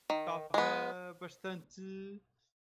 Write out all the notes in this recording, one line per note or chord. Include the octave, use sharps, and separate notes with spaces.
D#3
G#3 B3